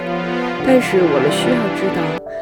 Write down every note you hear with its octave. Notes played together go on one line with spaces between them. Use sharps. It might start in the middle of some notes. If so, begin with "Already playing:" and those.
Already playing: F3 B3 F4
C3 E3 G3 D4 F4
E3 B3 D4